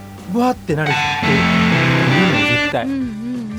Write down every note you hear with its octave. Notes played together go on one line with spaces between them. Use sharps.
F#5 A5
F2 A3
C3 E3
D4 G4
D4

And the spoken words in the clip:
うわーってなる人がいるのよ絶対、うんうんうん。